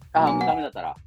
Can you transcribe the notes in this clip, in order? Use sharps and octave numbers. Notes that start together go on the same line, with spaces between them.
B2 F#3 A#3
G#5
F#5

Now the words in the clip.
ああ、もうダメだったら。